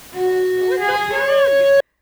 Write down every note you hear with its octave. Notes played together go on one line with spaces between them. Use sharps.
F#4
G#4
C#5